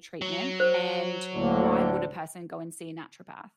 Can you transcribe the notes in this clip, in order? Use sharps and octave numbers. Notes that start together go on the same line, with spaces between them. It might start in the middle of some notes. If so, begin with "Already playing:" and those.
F#3
C5
D2 A2 D3 A#3